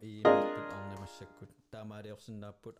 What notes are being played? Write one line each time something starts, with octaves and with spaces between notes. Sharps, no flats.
D4 F4 G#4 A#4 D#5